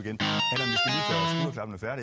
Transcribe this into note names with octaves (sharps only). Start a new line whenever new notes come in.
G#2 D#3
A#5
G4
F5
D#5 G#5
E3